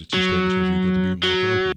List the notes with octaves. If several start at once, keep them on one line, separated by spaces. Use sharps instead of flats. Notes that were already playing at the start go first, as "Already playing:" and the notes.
F#3
F#3